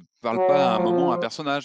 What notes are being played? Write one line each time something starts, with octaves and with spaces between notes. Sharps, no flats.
F#3
F3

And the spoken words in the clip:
parles pas à un moment à un personnage.